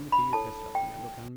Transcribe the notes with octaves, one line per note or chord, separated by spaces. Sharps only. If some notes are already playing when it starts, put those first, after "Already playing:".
Already playing: D4
B5
E4 A4 C#5 A5
G5